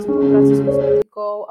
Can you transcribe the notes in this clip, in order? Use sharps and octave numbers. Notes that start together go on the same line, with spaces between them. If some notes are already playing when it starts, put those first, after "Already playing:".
Already playing: G#3
C#4
C#3
G#3
G#3
C#5
G#4